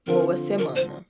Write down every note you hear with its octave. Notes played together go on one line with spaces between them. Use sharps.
D3 F3 C4 F4 A#4
A#4
C5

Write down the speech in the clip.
Boa semana.